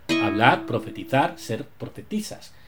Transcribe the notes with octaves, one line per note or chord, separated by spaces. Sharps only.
E4 D#5 C#6